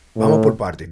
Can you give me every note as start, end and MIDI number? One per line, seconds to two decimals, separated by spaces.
0.17 0.49 45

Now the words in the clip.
Vamos por partes.